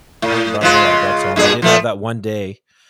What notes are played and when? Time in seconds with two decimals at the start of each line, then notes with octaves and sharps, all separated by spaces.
0.22 A2
0.61 C#3 G#3 F4
1.36 G2 A#2 G#4
1.62 F3 A3 B3